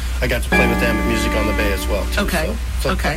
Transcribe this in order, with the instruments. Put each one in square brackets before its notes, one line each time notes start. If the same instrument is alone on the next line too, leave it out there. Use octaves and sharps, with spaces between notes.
[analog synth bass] F#3 [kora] G#3 B3 D#4 [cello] D4 [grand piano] G#6 D7